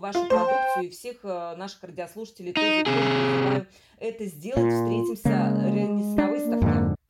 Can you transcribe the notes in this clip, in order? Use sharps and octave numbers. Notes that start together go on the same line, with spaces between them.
F4
A3 C5
G5
D#4
C3 G#4
A#2 F4
C#3 G#3 A#3
D4
A#3
F2 G#2 D3